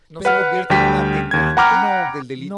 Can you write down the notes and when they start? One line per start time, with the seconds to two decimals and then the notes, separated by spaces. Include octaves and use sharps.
0.25 B4 F#5 F6
0.70 D2 G3 G5 B6
1.31 D#2 G#6
1.57 F#5 G5 A#5 B5 D6 F6